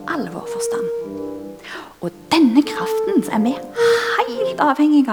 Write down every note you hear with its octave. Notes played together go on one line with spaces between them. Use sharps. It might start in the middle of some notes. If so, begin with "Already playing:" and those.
Already playing: G2 D3 F3
A#4
G2 E3
G2 D3 F3
A4
G2 D3 F3
A#4
D2 C3 F3 C5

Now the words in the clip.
all vår forstand. Og denne kraften er vi helt avhengige